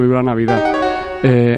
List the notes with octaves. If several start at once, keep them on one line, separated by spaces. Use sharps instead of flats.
G4
D#4
F#5
C#5
F#4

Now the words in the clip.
vive la Navidad. Eh,